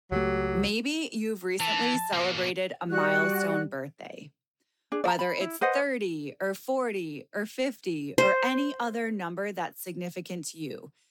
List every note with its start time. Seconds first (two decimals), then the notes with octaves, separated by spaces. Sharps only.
0.12 C#2 F#3 A3 G4
1.60 E3 A5
2.13 B2 A#3
2.90 G3 F#4 D5 F#6
4.92 D4 G#4
5.04 D5 A#5
5.19 B5
5.41 E4
5.61 B4 C5 D#5 F#5
8.18 C5